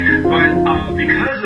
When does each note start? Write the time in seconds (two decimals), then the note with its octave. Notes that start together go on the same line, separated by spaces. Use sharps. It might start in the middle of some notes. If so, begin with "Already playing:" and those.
Already playing: F2
0.08 C#3 D#4
0.25 F4
0.30 F3
0.40 D#4
0.51 F3 F4
0.73 C#2
0.89 F4
0.94 C#2
1.04 D#4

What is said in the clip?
But uh, because